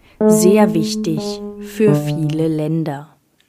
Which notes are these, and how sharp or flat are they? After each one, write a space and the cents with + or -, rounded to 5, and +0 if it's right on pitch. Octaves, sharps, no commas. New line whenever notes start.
A3 -40
G#3 -20
D3 +10